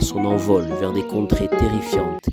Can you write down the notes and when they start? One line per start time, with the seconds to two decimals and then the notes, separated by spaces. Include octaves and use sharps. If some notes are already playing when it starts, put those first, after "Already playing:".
Already playing: E3
0.10 B3
0.17 F#5
0.30 E3 D#5
0.51 D#4
0.71 F#3 C#5
0.84 B4
0.90 A#3
0.98 A#4
1.11 F#3
1.31 D#4
1.52 F#3 G#4
1.73 A#3
1.86 A#4
1.92 F#3 G#4